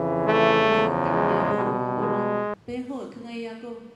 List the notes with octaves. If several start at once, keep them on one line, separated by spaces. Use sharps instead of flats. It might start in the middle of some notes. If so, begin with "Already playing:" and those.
Already playing: F2 C#3 E3
A3
E2 C#3 F3
G#3
B2 G3
G#3